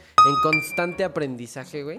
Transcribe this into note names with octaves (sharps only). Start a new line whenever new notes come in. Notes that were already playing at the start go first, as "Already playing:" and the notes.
D#6
D7